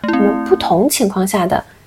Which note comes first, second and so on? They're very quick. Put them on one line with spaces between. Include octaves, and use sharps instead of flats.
A3 E4 C4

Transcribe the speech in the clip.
我们不同情况下的